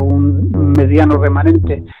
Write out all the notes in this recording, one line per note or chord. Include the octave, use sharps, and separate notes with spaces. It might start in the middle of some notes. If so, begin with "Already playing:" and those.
Already playing: F#2
F#2
F#2
E2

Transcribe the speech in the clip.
un mediano remanente